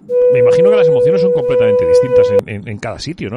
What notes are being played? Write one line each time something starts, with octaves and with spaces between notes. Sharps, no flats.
B4
B4